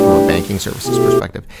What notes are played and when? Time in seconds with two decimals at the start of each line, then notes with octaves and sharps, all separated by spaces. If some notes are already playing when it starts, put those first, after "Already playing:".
Already playing: A2 G3 D4 G4 B4
0.84 B2 A3 E4 G4